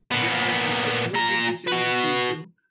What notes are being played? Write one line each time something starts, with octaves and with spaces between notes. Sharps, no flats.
A#2 B3
A#2 A#5
F#4 B4